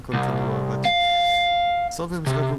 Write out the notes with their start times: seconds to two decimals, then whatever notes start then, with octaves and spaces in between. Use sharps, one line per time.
0.13 C2
0.85 F5
2.27 C3